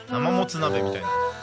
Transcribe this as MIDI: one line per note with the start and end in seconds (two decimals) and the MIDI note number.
0.10 0.41 59
0.60 0.94 43
1.00 1.27 71